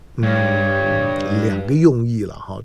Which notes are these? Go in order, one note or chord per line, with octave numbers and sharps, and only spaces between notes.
G2 C#5